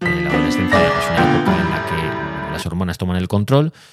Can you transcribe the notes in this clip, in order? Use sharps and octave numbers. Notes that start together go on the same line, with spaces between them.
F3 B6
B3 C4 D4
C2 G#4 D5 A#6
A#2 D3 B3 F4 G5 G6
F#2 A2 G3